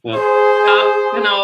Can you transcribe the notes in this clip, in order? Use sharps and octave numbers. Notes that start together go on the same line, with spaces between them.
G#4 C5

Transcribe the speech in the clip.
Ja. Ja, genau.